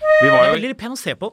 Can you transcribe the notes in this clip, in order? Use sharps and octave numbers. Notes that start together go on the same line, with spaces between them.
D#5